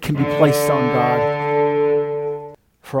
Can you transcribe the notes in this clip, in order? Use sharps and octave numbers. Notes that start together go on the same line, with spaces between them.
D3
A4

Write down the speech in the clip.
can be placed on God. For